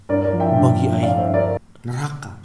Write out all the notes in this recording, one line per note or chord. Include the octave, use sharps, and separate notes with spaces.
G2 A#4 D5
A#4 D5
F3
E5 G5
G2
F3
D3 D5 F5
C5 E5
G2
A#4 D5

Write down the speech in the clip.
bagi aing neraka.